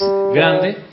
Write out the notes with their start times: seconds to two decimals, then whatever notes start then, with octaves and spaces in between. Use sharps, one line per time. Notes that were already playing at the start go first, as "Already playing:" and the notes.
Already playing: G3
0.36 E3
0.40 F#3